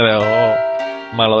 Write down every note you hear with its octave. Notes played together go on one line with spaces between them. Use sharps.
E4 G4 A#4
C#4 G4 A#4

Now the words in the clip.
dejó malo